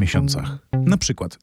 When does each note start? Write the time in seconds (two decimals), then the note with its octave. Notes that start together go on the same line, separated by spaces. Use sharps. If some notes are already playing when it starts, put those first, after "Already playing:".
0.14 C#3
0.73 C3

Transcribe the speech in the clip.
miesiącach. Na przykład